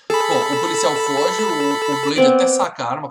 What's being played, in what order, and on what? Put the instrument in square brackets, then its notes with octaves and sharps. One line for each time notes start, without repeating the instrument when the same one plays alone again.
[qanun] G#4 [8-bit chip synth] A4 B5
[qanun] B3 C4 D5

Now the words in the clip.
Bom, o policial foge, o, o Blade até saca a arma.